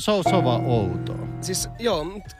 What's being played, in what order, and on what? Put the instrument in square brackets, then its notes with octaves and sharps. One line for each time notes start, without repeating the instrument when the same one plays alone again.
[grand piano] B1 E3 F5 F#5 C#7